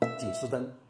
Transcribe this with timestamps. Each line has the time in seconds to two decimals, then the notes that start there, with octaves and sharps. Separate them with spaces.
0.02 E5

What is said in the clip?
警示灯。